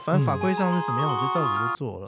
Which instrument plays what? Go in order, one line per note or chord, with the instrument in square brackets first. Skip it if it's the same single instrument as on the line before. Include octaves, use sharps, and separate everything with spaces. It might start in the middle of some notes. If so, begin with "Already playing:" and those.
Already playing: [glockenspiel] C6
[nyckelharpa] G#4
[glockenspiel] G#5
A#5
C6
D#6
C#6
[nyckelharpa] F#4 [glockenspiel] C6
[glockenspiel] C#6
[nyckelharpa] F4 [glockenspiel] D#6
[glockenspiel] C#6
F6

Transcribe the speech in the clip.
反正法规上是怎么样，我就照着就做了。